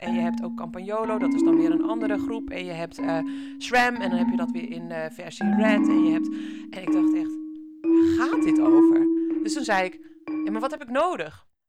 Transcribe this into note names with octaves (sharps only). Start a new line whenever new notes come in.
A#3
B3
C#4
E4
D#4
C#4
C#4
B3
A#3
B3
G#3
A#3
C#4
D#4
D#4
D#4
E4
D#4
D#4
E4
D#4
D#4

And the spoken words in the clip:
En je hebt ook Campagnolo, dat is dan weer een andere groep. En je hebt eh SRAM en dan heb je dat weer in eh, versie Red. En je hebt... En ik dacht echt, waar gaat dit over? Dus toen zei ik, ja, maar wat heb ik nodig?